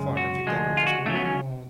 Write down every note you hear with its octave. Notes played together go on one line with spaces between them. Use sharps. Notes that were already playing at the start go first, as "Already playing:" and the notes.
Already playing: F#2 C#3 G#3
F#4
D2 D3 F3 G#3
F4
F#4
C#2 C#3 F#3 A3
B3
C#4